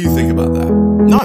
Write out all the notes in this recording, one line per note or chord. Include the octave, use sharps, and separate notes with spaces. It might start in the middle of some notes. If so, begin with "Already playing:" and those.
E2
B3
G#3
G#3